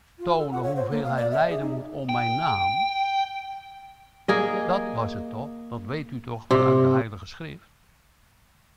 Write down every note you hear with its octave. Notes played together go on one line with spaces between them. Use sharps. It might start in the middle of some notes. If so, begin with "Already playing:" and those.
F4
A4
F#5
C#5
C5
A#3
F5
D5
E5
G#4
D#4
G5
A#3 G#4 D#5
C3